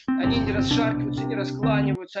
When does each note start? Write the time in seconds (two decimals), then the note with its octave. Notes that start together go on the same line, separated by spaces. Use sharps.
0.08 C4
0.24 G1 F2 C3 C4
0.36 C4
0.47 C4
0.58 C4
0.70 C2 B2 D4
1.17 C2 C3
1.63 D2 D3 C4